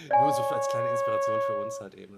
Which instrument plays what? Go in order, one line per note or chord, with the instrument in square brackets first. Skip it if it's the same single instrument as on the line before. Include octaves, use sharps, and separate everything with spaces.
[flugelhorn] C#5 [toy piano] D5 G#5